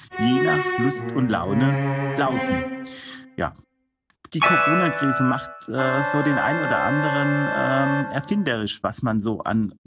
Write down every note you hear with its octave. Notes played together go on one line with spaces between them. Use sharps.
F#4
A#2
C#3
C4
B4 D5 E5 G#5 C#6
C#4 D4 C5 A5 C6